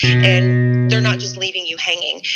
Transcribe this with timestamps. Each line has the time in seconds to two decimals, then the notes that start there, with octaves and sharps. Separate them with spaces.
0.03 B2